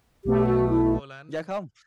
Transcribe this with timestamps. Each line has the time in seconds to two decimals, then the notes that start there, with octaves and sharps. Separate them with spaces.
0.25 B1 B2 A3 G4
0.47 F#4
0.69 E4